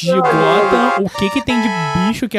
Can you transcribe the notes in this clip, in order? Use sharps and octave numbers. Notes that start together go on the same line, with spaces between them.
F4 G4 G#4 C5 C#5 F5
D5 A#5
A4 E5 G#5 B5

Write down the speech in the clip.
de Gotham, o que que tem de bicho que